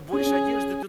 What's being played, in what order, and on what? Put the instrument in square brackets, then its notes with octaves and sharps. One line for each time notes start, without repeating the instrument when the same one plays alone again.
[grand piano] C#4 [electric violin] G#4